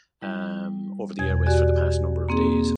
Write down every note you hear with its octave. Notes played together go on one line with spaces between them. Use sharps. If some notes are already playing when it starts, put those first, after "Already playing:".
G3 E4
E2 B2 C#5 G#6
F#4 G4 D5 G#5 G#6
A#3 C4 D#4 G#4